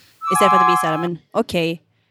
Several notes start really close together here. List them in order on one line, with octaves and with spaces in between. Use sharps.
E6 D6 F#5 G#5 C6